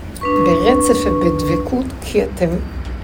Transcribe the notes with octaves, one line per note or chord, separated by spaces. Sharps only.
D4 B4 C#6